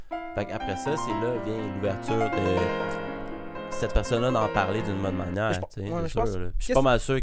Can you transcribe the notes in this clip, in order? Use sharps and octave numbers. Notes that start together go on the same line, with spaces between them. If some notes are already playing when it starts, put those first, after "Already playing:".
E4 F5
G3
C4 G5
G5
A#2 A#5
C6
E4 A#5
G3
C4
A#2
C#4 G#5
F5
E3 C5
C5
G#3 A#4
C5
G2 A#4
C#4
E3
G#3 C5
C5
G2
C5
C4 C5
C#5
E3 C5
A#4
G#3 C5
F2
C4